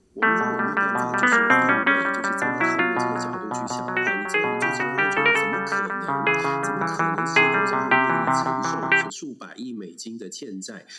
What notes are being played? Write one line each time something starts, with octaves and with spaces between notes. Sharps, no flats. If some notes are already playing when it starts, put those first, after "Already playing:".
G3 A3
B2
G3
G3
B2
G3
B3
G3 A#3
B2 C4
G3 C#4
G3 C#4
G3
G3
B2 D4
F#3 E4
F#3 F4
B2
F#3
F#3
B2
B2
F#3
F#4
F#3 G4
F#3
G#4
B2
C#3 G4
C#3 F#4
G3 G4
C#3 A4
A#4
C#3 A4
G3
G3
G3
C#3
E3 G#4
C#3
G3
E3
E3
E3
C3 G#4
G3
C3
C3 G4
E3
C3
C3
E3
C3
G4